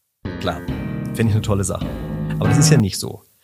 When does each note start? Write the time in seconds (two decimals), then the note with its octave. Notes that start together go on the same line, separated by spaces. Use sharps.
0.25 F2
0.68 C2 A#2 D#3
1.81 G#1 D2
2.44 E2 G2 C3 D#3 B3 C#4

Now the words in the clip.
klar, fände ich eine tolle Sache. Aber das ist ja nicht so.